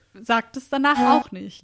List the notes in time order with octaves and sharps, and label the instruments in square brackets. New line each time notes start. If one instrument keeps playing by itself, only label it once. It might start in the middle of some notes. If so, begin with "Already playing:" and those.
[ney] B3 [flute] G#5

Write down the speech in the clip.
sagt es danach auch nicht.